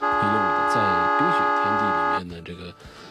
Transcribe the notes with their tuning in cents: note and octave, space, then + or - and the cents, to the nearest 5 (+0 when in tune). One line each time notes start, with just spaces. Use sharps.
D4 -25 F4 +0 G#4 +0